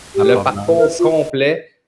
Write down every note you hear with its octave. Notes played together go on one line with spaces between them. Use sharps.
G4
A#4
F4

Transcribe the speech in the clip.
La le provenance. parcours complet,